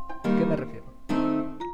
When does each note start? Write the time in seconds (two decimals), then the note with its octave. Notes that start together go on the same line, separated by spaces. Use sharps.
0.24 D#3 G3 A#3 D#4
1.09 D#3 A3 C4 D#4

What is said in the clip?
¿Qué me refiero?